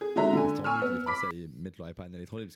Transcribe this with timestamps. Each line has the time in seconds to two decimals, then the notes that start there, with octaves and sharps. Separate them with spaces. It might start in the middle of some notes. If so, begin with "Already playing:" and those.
0.01 G#4
0.16 D3 G#3 D#4 F#4 E5 A#5
0.33 D3 G#5
0.64 G#5 C#6 E6 F6
0.82 B3
1.06 B5 D6 B6